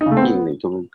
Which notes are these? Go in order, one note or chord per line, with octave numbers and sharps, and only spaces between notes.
D#4
C#3
A3
C4
B3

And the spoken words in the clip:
ที่หนึ่งชุม